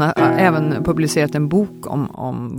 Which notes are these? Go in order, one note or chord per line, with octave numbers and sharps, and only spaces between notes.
B2 E3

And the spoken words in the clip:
har även publicerat en bok om, om